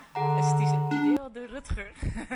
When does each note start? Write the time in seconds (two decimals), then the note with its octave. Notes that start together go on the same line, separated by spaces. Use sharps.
0.15 D3 G#4 F#5 A#5
0.91 D4